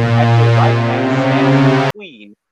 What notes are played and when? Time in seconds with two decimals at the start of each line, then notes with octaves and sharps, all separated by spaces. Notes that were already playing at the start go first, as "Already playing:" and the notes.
Already playing: A#2
0.56 C3
0.93 C#3